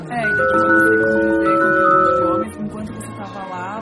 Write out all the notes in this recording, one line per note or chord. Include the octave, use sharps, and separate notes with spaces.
G#4 F#6
C5 E6
E4 E6
E4 F#6
A4
C#5
E4
E4
C#5 E6
F#4 F#6
C#5 E6
D#6
F#4 E6
C5
E4